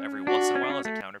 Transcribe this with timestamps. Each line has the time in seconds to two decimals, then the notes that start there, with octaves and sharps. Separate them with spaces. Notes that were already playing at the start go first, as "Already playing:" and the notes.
Already playing: C#4
0.27 D4 F#4
0.55 C#4
0.63 D4
0.70 C#4
0.85 A3